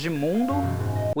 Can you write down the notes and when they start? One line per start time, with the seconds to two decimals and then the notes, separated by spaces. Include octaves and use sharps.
0.15 G#6
0.34 F5
0.50 F#2
0.62 E1
0.80 G#2
0.96 D#5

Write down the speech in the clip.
de mundo, o